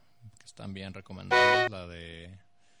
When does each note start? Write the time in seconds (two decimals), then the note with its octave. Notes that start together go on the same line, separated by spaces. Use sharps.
1.32 F#4 B4 D#5 F#5